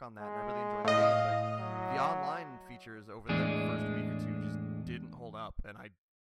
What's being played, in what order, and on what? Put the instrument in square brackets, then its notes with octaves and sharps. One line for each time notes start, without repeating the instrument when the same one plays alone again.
[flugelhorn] G#3
[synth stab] A2 D#5 [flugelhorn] F5
[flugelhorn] F#3
[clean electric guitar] E2 A2 G#3 D4 G#4